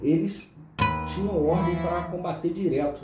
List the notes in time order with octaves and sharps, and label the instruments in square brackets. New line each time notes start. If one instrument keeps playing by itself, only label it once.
[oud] D#2 B4
[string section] E3 F3 E4